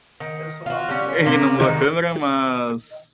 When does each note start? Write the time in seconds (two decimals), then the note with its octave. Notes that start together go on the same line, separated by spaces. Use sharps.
0.20 D#3
0.66 F4 F#4
0.88 G3 C#4
1.26 C3 A#3
1.60 D#3 G#3 A#3 D#4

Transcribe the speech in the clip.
Eu sou o Alan Carrião. Ele não mudou a câmera, mas...